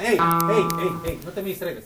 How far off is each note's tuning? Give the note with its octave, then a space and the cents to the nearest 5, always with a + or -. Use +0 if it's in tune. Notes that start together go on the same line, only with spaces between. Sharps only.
E3 +25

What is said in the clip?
Hey, hey, hey, hey, no te me distraigas.